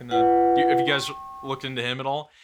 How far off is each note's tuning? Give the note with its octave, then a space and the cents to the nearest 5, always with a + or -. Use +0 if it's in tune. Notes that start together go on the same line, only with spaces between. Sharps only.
F4 -35 B4 +0 F#5 +0
G5 -20 C#6 -35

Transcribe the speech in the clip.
in the. if you- you guys looked into him at all?